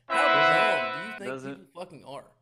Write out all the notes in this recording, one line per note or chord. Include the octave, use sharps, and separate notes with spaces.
C4 E4 B4 E5 F#5